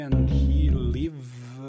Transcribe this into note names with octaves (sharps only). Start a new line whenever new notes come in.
C2
C#2
D1